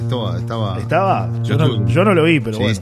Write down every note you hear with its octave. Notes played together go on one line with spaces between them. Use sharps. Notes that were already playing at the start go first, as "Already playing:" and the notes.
Already playing: A#2
A#2